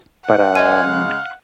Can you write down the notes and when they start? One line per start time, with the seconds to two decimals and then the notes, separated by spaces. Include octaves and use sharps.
0.25 F#5
0.55 C5 D5 D#5 F5 G#5 D#7
0.86 C#3 G#3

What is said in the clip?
para um,